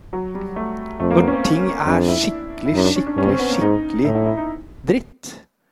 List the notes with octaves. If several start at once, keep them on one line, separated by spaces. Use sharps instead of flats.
F#3
G3
A3
F2 A3
A#3
B3
C#4
C4
F2 D4
E4
E4
F#2 D#4
D4
C#4
D4
G2 C#4
C4
B3
A#3
G#2 D#4
A2 E4
E4
E4
D#4